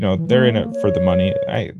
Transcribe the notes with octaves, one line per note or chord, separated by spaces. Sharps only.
E3
A3
A#3
C#5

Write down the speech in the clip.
know they're in it for the money i